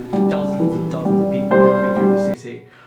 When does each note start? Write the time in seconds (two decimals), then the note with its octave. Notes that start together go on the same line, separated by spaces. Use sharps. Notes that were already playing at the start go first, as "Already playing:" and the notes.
Already playing: B2
0.13 G3
0.60 E3
1.05 G3
1.51 G3 C5
1.96 G3